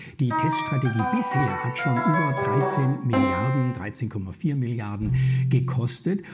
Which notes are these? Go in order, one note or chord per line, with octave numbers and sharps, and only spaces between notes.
D#4
D6
G5
B3
B5
F#4
A4
F5
E4
C#5
G3
F#3
C4
C3 F3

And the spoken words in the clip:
Die Teststrategie bisher hat schon über 13 Milliarden, 13,4 Milliarden gekostet.